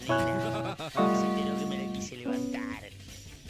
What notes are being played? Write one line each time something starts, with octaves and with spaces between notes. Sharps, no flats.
F#2 B2 E4 C#5 G#5 F#6
G3 A3 F4 D#5 F#5 C#6
B3 C#4